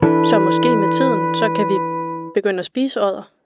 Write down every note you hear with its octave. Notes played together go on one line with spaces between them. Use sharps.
E3 D4 A4 B4